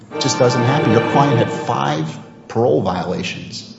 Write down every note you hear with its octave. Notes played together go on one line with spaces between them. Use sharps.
D#3 F3 G#3 D5 G5 A5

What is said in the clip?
It just doesn't happen. Your client had five parole violations.